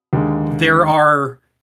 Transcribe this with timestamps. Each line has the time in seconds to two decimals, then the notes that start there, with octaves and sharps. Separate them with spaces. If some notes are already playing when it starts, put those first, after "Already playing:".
0.13 D#2 D3 G#3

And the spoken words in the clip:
there are